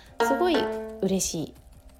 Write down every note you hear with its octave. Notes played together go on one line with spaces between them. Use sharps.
A#3
A3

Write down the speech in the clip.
すごい嬉しい